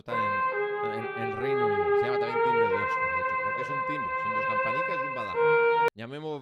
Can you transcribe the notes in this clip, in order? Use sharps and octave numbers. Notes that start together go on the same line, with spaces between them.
C5
G#4
G4
G#4
G#4
A#4
C5
C5
A#4